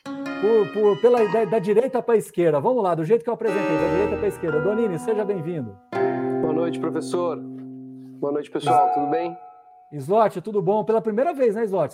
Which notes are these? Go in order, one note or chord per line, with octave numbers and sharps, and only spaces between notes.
C#4
F4 D#5
B5
G#4 A#5
D4 D#4 G4 C#5 E6
E1 A#4
B3 B4 F6
C3 F4
A#4 F#5 G#5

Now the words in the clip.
por, por pela da, da direita para a esquerda. Vamos lá, do jeito que eu apresentei, da direita para a esquerda. Donini, seja bem-vindo. Boa noite, professor. Boa noite, pessoal. Tudo bem? Slot, tudo bom? Pela primeira vez, né, Slot?